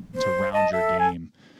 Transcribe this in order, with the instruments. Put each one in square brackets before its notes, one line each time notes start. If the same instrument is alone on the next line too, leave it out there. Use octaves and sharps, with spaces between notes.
[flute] C5
[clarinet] D#5 [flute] A5
[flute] A4 [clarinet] E5
[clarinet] G#5